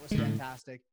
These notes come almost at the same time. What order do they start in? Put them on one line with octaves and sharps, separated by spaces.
G#3 D3 A2